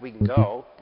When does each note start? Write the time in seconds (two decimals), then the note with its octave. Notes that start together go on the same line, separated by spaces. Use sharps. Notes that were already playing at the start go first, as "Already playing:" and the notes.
0.21 G#2
0.37 A2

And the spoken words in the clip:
we can go,